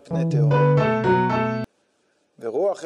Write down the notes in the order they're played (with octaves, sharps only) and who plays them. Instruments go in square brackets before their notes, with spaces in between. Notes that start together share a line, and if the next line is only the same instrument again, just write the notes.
[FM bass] E3
D3
[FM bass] D3 [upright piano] B3 B4
[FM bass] B2 [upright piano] A3 A4
[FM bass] B2 [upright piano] F#3 F#4
[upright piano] A3 A4